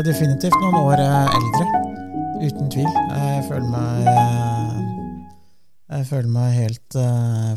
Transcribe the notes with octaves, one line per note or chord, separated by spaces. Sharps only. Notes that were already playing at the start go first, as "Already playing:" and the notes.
Already playing: G#6
F#2
F#2
D#3 C6
F#3 G#5
F#2 F#5
F#2 G#5
C#6
D#3 C6
G#3 A5
F#2 F#5
F#2
D#3
G#3
F#2
F#2
A5
D#3 G#5
G#3
F#2
E2
D#3
F#3
F#5
E2 G#5
E2
D#3
F#3
E2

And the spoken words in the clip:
er definitivt noen år eldre. Uten tvil. Jeg føler meg Jeg føler meg helt uh,